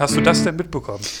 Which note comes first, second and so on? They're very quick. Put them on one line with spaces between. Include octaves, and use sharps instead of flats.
A2 D3 A3